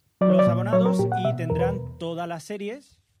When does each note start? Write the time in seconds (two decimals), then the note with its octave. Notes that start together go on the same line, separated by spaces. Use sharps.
0.21 F#3 D5
0.30 C#5
0.39 D5
0.47 A#2
0.73 F#3 C#5
0.86 A#4
0.99 A#2 G4
1.12 F#5
1.25 B2 E5
1.50 E2 A#4
1.59 B4